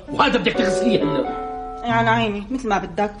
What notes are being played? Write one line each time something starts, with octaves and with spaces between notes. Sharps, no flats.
D4
F#4 G4 B4 C#5 D5 F#5
D4 E4 G4 A4 C#5
C4 A4 F#5
B2 B3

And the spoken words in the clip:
وهذا بدك تغسليه هلا. يعني عيني مثل ما بدك.